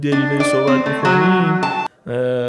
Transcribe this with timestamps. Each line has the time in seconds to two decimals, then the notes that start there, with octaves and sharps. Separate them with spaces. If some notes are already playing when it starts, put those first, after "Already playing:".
0.12 D4
0.40 D5
0.67 C4
0.86 A3
1.05 F#3
1.63 A5